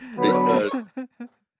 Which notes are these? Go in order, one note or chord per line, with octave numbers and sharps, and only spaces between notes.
D3 F#3 B3 B4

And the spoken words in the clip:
Because,